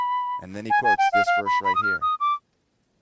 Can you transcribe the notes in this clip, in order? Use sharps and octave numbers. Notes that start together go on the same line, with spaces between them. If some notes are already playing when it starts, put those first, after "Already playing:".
Already playing: B5
G#5
G#5
G5
F5
F5
B5
B5
D#6
F6
D#6
D6